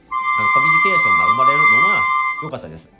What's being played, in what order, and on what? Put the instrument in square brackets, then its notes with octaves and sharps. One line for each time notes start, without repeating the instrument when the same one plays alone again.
[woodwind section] C6 D6